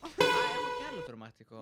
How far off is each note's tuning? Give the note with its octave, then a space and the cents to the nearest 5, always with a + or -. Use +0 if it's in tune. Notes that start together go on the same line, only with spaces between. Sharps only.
B4 -15